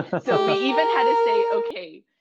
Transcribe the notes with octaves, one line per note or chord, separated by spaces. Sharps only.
G4
A#4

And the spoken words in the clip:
so we even had to say, okay,